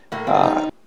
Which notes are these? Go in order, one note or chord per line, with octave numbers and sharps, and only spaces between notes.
A2 A#3
C4
G3
D#4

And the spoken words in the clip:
uh,